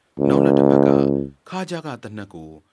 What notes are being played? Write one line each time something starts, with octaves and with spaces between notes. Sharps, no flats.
C#2